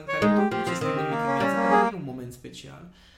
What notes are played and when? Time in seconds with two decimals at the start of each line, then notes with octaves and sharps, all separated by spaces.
0.08 C#5
0.22 G#3 D#4
0.37 G4
0.51 F3 G4
0.66 F3 C4
0.81 D#3 C4
0.96 G4
1.11 A#3
1.26 C#4
1.40 G3 C#4
1.56 A#3
1.71 G#4